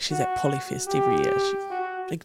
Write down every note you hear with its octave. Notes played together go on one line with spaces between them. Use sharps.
F#4
G4
F#4